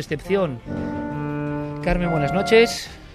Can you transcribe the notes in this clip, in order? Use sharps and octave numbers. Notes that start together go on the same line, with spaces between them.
F3
F#1 E2 D4
D3
D2 F#3 F5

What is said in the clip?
excepción. Carmen, buenas noches.